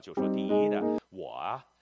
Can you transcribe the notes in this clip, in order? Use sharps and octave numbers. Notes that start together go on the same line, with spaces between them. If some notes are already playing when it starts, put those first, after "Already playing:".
G3 C4 D#4
G#3 D#4 G#4
A#3 D#4 G#4